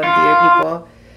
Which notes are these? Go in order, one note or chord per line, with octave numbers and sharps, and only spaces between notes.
F4